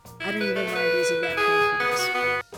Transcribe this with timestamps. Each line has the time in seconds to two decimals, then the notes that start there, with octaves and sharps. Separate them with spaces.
0.20 E4
0.41 B4
0.56 A3
0.76 B4
1.23 E4
1.37 G#4
1.80 B3
1.99 F#4
2.15 B3